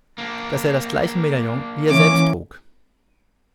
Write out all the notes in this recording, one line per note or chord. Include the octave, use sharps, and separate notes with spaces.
A#3 D4
E3 C#4 D6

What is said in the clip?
dass er das gleiche Medaillon wie er selbst trug.